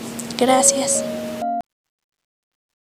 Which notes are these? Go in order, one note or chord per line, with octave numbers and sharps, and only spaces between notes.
A#3
D#4 C#5
A#3 D#5
C#4 F5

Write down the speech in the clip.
Gracias.